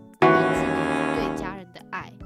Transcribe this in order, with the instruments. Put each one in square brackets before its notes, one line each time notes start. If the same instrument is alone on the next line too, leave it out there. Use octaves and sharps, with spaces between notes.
[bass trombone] D#2 [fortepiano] E3 [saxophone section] C#4 [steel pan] F#4